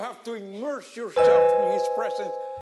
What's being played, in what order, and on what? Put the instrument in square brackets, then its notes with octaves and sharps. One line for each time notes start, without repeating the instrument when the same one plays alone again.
[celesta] B4 D#5 [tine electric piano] C5 G#5 E6